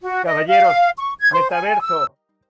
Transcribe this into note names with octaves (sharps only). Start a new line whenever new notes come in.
F#4
D#5
F5
C#6
G#6
C5
G#5
E6